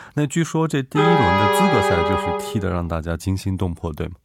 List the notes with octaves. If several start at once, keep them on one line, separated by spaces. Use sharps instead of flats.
G3 G#4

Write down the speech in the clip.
那据说这第一轮的资格赛就是踢的让大家惊心动魄，对吗？